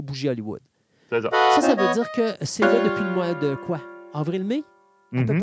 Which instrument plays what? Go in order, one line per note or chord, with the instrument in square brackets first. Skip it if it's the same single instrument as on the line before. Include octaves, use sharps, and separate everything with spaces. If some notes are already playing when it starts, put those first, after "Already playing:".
[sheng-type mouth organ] F#4 A4 B4 D#5 F5 F#5
C4 C#4 D#4 F4 C5
B3 C#5 D#5
D#5
[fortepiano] G3 F4 C#5 F#6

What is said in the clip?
bouger à Hollywood. C'est ça. Ça, ça veut dire que c'est là depuis le mois de quoi? Avril-mai? À peu mm-hmm.